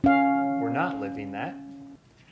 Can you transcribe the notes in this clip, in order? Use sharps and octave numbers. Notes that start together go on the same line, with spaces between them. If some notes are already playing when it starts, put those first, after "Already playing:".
C#4 F5